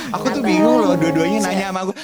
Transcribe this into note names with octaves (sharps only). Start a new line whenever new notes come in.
G#2 D#3
D#4
G#2 F3 C#4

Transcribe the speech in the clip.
Aku tuh Sabar. bingung loh dua-duanya nanya sama gue.